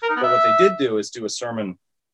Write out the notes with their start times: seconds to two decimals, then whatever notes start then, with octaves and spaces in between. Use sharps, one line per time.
0.03 A#4
0.09 D#4
0.16 B3
0.23 E5